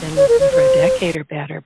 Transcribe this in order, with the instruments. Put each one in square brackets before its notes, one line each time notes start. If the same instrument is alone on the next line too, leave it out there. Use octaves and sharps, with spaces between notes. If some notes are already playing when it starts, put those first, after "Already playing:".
[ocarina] C#5
A#4
C#5
C5